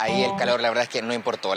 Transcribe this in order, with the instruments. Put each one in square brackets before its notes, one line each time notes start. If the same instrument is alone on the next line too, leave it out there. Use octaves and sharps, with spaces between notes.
[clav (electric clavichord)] G3